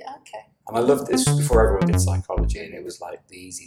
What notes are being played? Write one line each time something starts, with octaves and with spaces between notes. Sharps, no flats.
C4
D3
A#1
F3
F#2
A1